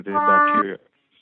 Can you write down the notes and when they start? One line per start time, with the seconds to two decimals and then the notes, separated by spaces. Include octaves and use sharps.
0.13 D4